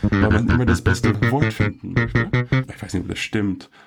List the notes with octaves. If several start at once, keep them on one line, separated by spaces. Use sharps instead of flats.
G#2
G2
F#2
F2
E2
F2
F#2
G#2
A#2
A2
G#2
A#2
A#2
B2
C3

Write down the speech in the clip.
weil man immer das beste Wort finden möchte. Ich weiß nicht, ob das stimmt,